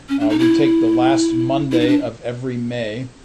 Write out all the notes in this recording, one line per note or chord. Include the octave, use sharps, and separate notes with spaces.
C#4
D4
D#4
E4
E4
D#4
D4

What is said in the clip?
Uh, we take the last Monday of every May